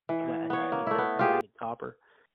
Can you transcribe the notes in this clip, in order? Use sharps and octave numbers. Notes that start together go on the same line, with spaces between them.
E3
B3 C#5
A#3
A3 E4
B3
F4 G4 G#4